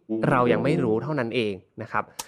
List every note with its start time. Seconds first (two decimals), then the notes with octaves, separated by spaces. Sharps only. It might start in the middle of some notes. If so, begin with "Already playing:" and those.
0.09 A2
0.27 F2
0.46 E2
0.65 F2